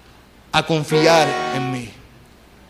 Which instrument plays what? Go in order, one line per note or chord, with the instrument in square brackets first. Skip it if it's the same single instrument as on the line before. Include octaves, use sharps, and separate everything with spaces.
[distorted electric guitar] A#3 D#4 [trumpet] F#4 [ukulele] A#4 B5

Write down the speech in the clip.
a confiar en mí.